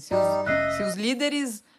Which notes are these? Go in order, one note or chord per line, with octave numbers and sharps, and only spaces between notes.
G2 G3 D#4 D5
F1 A#2 C#4 D#5 E5 F#6 C7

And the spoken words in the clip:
Se os, se os líderes